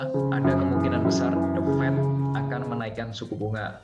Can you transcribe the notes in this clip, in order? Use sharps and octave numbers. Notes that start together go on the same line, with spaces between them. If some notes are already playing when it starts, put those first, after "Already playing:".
Already playing: C4
C#3
F#2
E3
F#2
E3
C#3
C#3